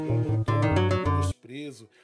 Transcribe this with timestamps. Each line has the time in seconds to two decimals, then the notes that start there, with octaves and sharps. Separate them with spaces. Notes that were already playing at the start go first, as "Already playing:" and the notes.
Already playing: D#3
0.10 A#2
0.29 A2
0.48 A2 D3
0.62 D#3
0.71 F#2
0.76 G2 F#3
0.91 F#3
1.05 F#2 D3